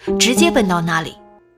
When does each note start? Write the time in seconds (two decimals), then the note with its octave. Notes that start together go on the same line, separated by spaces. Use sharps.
0.07 G3
0.37 G#3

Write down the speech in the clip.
直接奔到那里，